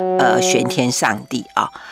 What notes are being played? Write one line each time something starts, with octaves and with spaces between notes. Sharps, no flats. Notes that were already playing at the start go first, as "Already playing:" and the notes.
Already playing: F#3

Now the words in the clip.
呃玄天上帝啊，